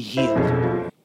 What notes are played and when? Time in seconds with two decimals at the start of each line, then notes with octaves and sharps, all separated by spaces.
0.17 E4 C5 E5
0.35 F2 B2 C#4 G#4 A4
0.63 F3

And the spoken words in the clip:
healed.